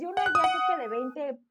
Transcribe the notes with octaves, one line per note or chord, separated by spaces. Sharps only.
F#5
F#6
D#6
F#5